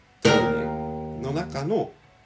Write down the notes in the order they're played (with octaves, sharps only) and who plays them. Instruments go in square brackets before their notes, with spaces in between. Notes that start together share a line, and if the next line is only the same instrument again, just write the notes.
[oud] D#2 A#4